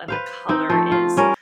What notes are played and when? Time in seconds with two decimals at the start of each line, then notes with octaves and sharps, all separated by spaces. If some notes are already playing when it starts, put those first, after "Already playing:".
0.08 B4 C5 F5
0.49 C4 D#4
0.70 F3 A3
0.92 F4
1.17 G3 C#4 A#4